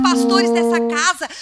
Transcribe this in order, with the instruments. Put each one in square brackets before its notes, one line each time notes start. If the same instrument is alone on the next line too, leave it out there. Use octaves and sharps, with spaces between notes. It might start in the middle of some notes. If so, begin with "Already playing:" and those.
Already playing: [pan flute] C4
[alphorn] A#3